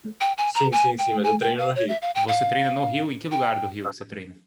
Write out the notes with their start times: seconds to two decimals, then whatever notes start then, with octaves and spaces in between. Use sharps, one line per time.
0.21 G5
0.38 G#5
0.55 A#5
0.72 G#5
0.98 G5
1.24 G#5
1.41 G5
1.58 F5
1.76 C#5
1.88 E5
2.02 F5
2.15 G5
2.28 F5
3.31 G5